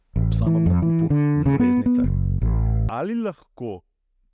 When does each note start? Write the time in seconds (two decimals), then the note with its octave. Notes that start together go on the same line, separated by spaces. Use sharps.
0.16 A1
0.46 E3
0.66 F2
0.82 E3
1.10 D3
1.46 C#3
1.59 B3
1.86 B3
2.04 F#1
2.42 A1